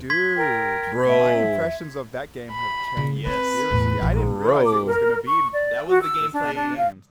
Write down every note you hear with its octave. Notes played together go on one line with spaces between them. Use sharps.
C6 G#6 B6
A#4 G5
E5
B5
C#3
C4 B4
E2 A2
A#1 F3
D6
A#4
C#6
D5
F#4
E6
D4
D4
F5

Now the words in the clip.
Dude, Bro. my impressions of that game have changed. Yes. seriously, I didn't realize it was gonna be. That was the This kind of gameplay game.